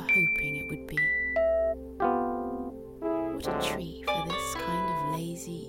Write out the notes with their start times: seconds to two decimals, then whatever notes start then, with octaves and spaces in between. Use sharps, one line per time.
0.09 D7
0.97 B6
1.36 E5
2.00 B3 F4 G4
3.02 E4 G#4
3.44 A2 D3 F3 F#3 G#3 C4
4.07 D5 G#5 D6
4.30 C#5 D5
4.55 E4 B4